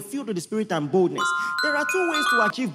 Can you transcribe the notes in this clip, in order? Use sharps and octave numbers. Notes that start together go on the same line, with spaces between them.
C6 D#6 F6
F#6
D#7
D#6 F#6
D6 F#6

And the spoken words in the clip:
filled with the Spirit and boldness. There are two ways to achieve